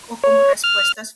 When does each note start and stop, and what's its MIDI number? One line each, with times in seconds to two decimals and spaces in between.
0.24 0.53 73
0.64 0.92 89